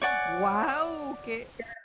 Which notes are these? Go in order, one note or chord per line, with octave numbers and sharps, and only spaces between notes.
C#5 D5 F#5 G#5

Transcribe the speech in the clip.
¡Wow! ¡Qué